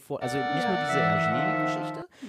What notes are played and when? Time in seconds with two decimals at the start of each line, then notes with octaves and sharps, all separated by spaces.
0.21 A4 A#4 D5 F#5
0.90 E3 E5
1.31 D#3 F3 E5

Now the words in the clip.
vor. Also nicht Ja. nur diese RG-Geschichte,